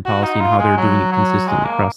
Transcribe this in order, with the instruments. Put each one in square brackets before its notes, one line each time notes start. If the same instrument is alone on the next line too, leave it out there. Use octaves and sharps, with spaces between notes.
[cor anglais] F#4
D#4
F4
G#3
F#3
F#3
G#3
A#3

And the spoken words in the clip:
policy and how they're doing it consistently across